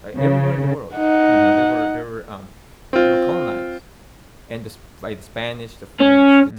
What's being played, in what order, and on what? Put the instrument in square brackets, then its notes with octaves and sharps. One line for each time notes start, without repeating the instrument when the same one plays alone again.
[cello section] C#3
[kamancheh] D#4 F#5
[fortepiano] C4 F4
[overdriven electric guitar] C#4